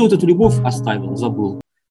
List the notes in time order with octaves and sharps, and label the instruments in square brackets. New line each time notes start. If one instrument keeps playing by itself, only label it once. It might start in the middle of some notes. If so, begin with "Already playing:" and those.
Already playing: [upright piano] F1 C#3 [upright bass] F3
[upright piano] D#2
[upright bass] B2 [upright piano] G#3
[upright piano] C#3
F#1